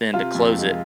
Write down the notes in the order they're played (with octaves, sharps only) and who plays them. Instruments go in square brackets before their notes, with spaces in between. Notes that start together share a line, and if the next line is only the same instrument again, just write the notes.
[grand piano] C3 F4
F2
G#3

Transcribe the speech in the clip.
in to close it?